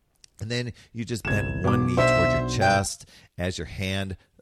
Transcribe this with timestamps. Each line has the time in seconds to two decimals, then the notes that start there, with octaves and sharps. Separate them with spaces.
1.25 G1 C2 G#6 E7
1.64 E1 B1 B2 D6
1.97 B1 B2 D4 C5 E5
2.61 B1 G#2 G5